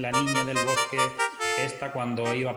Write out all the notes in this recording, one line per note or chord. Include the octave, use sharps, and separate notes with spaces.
A#4 D5
D#5
A#4 D5
C5 D#5
C5
A#4 D5
A#4 D5
G4 A#4
F4 A4
D#4 G4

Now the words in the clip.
la niña del bosque, esta cuando iba